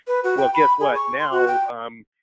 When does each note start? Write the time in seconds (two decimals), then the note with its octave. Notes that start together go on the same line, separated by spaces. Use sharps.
0.07 B4
0.24 F#4
0.37 G5
0.54 B5
0.80 G#4
0.95 C#6
1.19 C6
1.32 F#4
1.48 G5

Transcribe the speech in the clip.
Well, guess what? Now um,